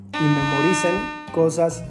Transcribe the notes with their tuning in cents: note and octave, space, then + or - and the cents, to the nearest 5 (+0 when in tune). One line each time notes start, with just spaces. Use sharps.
D4 +45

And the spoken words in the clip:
y memoricen cosas